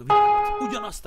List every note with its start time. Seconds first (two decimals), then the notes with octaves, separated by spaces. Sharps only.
0.10 G#4 G#5 D#6